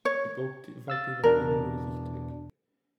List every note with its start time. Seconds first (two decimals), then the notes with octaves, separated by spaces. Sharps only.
0.05 C#5
0.88 F5 E6 A6
1.23 E2 B2 D4 A#4